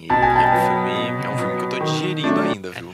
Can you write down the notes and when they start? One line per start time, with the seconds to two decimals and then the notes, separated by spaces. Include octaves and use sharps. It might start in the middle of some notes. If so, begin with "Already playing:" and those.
0.10 B2 A5
0.22 G#5
0.36 G5 A5
0.52 F#3 B3
0.95 B2
1.38 F#3 B3
1.81 D#3
2.24 F#3 A3 D4